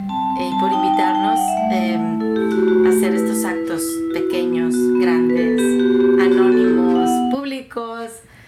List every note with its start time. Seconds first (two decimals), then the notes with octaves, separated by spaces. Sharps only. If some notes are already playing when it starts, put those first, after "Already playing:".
Already playing: G3
0.09 C4 A5
0.30 C4
0.52 G3 A5
0.72 D#4 G5
0.94 D#4 A5
1.15 G3 G5
1.36 G3 F#5
1.48 E5
1.57 A3 F#5
1.78 E4
1.99 A3
2.20 E4 A4
2.36 G4
2.42 A3
2.52 F#4
2.63 A3
2.68 F#4
2.84 A3 G4
3.05 E4
3.15 B4
3.26 E4
3.47 E4 B4
3.68 E4
3.90 E4
4.11 F#4
4.32 B3
4.53 B3
4.74 F#4
4.95 B3
5.16 B3
5.30 B4
5.37 B3 A4
5.58 B3 G4
5.79 F#4 G4
6.00 B3 G4
6.22 B3
6.32 F#4
6.43 B3
6.52 A4
6.64 E4 G4
6.85 E4
6.95 F#5
7.06 B3